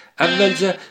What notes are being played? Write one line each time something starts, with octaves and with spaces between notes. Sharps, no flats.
C4